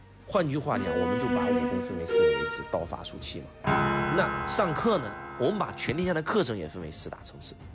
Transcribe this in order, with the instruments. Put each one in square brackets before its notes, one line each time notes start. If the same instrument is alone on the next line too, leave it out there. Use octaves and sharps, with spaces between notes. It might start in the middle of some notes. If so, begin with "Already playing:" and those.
[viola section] B3
A#4
[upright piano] F1 C#2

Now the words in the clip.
换句话讲，我们就把武功分为四个维次：道、法、术、器嘛。那上课呢，我们把全天下的课程也分为四大层次。